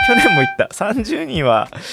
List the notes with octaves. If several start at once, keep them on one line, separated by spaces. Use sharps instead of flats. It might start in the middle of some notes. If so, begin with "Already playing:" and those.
Already playing: G5